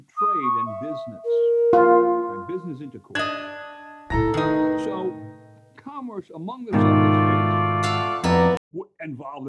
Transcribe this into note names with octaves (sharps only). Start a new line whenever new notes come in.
D#6
C#6
E5
A#4
F4
D4 D#5 G#6
A2 C3 E4 A4 A#5 A#6
D#3 D#4 B4
G#2 B2 D#3 A3 F4 D5
A4 F5 F#5
F2 B3 E4 D5 A#5